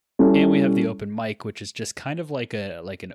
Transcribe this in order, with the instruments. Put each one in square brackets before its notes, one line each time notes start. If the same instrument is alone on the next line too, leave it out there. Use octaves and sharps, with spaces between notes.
[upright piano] G3 C#4 E4 A4